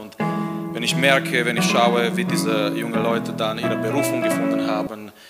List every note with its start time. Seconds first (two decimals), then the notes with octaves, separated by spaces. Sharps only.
0.20 F#2 E3 G#3
0.88 F#2 E3
1.57 E2 E3 F#3
1.70 G#3
1.82 F#3
2.26 C#2 C#3 E3
2.94 E2 B2 G#3
3.63 B1 B2 E4
3.91 C#4
3.97 E4
4.22 E4
4.31 F#2 C#3 E3 C#4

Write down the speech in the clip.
Und wenn ich merke, wenn ich schaue, wie diese jungen Leute dann ihre Berufung gefunden haben,